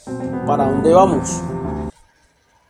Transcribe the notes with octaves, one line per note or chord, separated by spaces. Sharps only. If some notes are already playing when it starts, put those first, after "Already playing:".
B2 C4
C4
E2
B3
B2 A3
G1 B3
C3 A3
B3
F2 C4
E2
F3
C3
D2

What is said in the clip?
para dónde vamos.